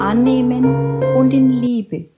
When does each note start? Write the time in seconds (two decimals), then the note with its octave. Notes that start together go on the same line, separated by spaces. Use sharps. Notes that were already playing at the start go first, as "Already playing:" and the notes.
Already playing: C#2 C#3 A4
0.26 A4
0.63 C#2 C#3 A#4
1.01 C5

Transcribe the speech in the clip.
annehmen und in Liebe